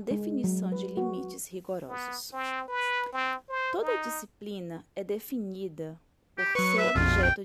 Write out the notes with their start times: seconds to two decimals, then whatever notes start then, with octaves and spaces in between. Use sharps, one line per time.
0.11 G#3
0.44 F#3
0.72 B4
0.97 F#4
1.89 B3
2.33 C4
2.68 B4
3.13 C4
3.49 C5
3.82 D#4
6.38 G4
6.55 F#3 B4 C#6
6.78 E5
6.95 A#1 F2 B2 F4
7.23 G5